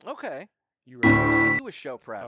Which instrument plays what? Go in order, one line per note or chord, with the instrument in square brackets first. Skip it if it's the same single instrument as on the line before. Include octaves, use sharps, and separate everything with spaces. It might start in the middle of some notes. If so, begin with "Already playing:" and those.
[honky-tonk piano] D2 A2 [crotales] B6